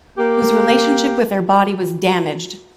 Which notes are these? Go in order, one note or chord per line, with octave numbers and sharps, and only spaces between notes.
A#3 G4